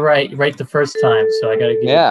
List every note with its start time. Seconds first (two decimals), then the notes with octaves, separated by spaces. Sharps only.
0.95 A4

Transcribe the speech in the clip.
right right the first time, so I got to give yeah.